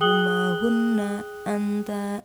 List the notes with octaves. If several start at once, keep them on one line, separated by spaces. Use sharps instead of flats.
G#4 G5 D#6 F#6 F#7 G7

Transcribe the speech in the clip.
huma hunna anta